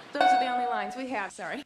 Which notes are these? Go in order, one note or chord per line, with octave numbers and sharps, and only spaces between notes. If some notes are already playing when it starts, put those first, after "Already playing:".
F#5